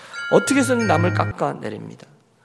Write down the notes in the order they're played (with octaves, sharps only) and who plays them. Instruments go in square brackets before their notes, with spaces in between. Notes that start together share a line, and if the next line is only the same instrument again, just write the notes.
[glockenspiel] F6 G#6 C#7 F#7
[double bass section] A2
[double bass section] G#2 [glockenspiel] G6 A#6 D7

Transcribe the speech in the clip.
어떻게 해서든 남을 깎아내립니다.